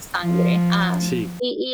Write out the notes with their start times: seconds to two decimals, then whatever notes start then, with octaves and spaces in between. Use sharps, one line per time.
0.22 F3